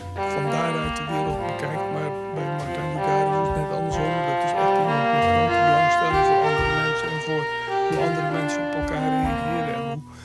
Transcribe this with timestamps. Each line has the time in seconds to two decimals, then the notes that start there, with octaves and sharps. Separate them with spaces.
0.16 G3
0.47 A#3
1.10 G3
1.41 F3
1.73 G3
2.36 F3
2.67 F3
2.98 G3
3.30 G3
3.93 F3
4.56 G3
4.86 A#3
5.49 F4
6.13 G4
6.44 A#4
7.06 A#4
7.70 G4
8.01 F4
8.32 D4
8.95 C4
9.26 A#3